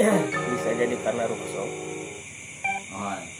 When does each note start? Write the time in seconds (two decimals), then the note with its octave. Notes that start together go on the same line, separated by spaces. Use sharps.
0.09 E3 G#3 D#4 G4 G#4 A#4
0.32 D#2 G#2 D#3 F#3 D#6 A6 C#7
2.64 G3 G5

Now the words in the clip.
Bisa jadi karena rukso Oh,